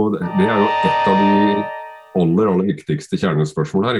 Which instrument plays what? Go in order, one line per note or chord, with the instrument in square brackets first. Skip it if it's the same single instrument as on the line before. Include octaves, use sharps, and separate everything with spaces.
[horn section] A4 D5 D#5 G5 A5 A#5